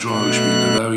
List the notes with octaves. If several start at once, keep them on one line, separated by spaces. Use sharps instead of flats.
B2 A3 F#6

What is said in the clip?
schon mal gespielt, das sage